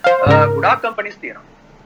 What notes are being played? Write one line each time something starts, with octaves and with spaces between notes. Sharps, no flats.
C5 F5
G#2 C#3 A#4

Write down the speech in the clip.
ගොඩාක් කම්පනිස් තියෙනවා.